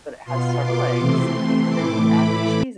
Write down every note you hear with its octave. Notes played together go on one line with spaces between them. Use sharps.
B2 B3 F4 C6
D6
C3 E3 A3 C4 C6
A2 E3 A3 E4 D6
B5